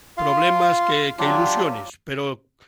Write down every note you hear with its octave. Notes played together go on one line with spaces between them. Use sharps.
F4 F5 C6
F#3 D4 F4 G4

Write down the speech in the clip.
problemas que ilusiones, pero